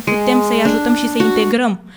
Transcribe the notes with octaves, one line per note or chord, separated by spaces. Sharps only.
G#3
D4
F#4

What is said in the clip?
putem să-i ajutăm și să integrăm